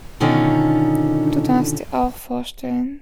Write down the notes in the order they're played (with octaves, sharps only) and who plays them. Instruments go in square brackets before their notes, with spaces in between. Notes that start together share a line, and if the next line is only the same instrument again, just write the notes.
[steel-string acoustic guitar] B2 D3 D#3 C#4 D#4 F4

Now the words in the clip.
Und du darfst dir auch vorstellen,